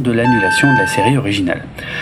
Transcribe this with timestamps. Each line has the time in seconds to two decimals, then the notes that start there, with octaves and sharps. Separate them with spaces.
0.24 A5 G6